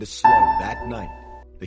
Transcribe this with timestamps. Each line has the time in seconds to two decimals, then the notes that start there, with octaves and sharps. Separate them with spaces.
0.24 A5